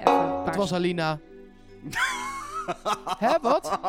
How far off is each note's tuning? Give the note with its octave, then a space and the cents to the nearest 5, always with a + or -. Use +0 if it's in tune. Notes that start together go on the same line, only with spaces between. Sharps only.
F#3 -20 C#4 +0